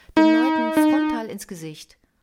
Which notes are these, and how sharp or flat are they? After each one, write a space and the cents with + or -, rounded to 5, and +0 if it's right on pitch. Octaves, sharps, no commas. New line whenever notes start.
D#4 +30
D#4 -25